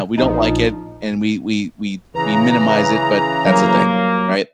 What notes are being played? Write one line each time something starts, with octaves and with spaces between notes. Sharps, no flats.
A#1 F3 D#4
C#3 E3 B4 A#5
F#3 G3 A#3 C5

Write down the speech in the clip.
no, we don't like it and we we we we minimize it, but that's a thing, right?